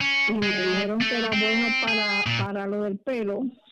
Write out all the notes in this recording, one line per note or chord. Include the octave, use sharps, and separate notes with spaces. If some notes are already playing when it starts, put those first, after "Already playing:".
C#4
G#3
A3
C4
G#4
A#2